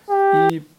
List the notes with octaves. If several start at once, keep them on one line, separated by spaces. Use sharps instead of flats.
G4